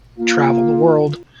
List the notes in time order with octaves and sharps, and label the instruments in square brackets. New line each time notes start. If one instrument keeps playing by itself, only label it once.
[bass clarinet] A#3 [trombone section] F4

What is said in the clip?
travel the world?